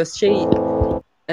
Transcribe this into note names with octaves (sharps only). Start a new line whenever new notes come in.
F2 A2 E3 F3